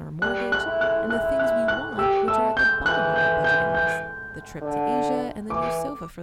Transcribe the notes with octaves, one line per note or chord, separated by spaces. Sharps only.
G3 F#6
F#6
E4
F#6
E4 F#6
F#6
F#6
G4 E6
A3 E6
G6
E3 F#6
G6
G6
G6
D3
E3 D6